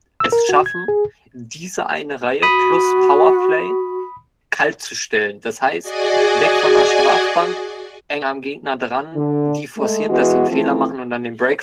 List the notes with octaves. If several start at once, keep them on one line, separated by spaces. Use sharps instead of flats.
E6
A#4
F#4
G#6
G#4
F#4 B5 D#6
F#4 G#4 D5 D#5 G#5
D3
G#3 A3
E3 G#3 B3 F#4
E3 F3 A3 C4 E4